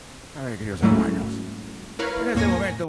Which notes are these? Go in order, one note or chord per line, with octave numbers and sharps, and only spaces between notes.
G#2 F#3 A3 A#3 C#4 E4
E4 A#4 B4 C#5 F5
E2 A2 A#3 C#5 G#5 A#6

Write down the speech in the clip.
A ver, queridos hermanos. En este momento,